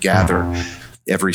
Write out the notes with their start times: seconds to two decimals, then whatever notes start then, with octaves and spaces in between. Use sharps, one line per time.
0.13 G#2
0.22 E2
0.30 F2